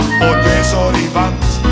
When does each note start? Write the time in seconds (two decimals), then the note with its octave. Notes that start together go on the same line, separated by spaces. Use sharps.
0.11 A#5
0.21 F5
0.32 D#5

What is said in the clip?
og det som de vant,